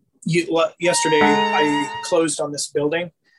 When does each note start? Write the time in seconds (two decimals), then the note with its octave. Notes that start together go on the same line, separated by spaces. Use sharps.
0.89 A#5
1.21 G#3 A4 F#5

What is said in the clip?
you, yesterday. I closed on this building,